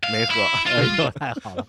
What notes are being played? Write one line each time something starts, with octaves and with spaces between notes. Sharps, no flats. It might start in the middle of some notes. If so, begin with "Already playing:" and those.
F5
E4
F4